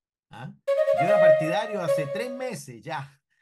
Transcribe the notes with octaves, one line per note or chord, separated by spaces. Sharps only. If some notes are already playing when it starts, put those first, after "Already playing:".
C#5
D#5
C#5
F5
D#5
C#5